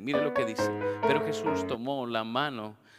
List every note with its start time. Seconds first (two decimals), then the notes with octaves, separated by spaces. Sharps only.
0.14 B3 D5
0.36 C#5
0.58 G#2 C5
0.81 B4
1.03 A3 A#4
1.46 F#2 A#4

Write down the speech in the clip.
Mire lo que dice. Pero Jesús tomó la mano